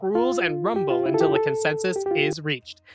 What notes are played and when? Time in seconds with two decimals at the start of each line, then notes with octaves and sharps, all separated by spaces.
0.15 F4
0.76 G4
0.91 F4
1.06 E4
1.14 A4
1.21 G4
1.36 A4
1.96 G4
2.06 G4
2.11 F4